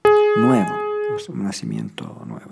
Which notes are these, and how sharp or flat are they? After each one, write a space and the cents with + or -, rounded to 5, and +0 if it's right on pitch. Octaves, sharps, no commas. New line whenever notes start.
G#4 +15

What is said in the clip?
nuevo, un nacimiento nuevo.